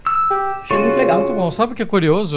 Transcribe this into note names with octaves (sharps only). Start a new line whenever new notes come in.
E6
G4
C#3 F4 F#4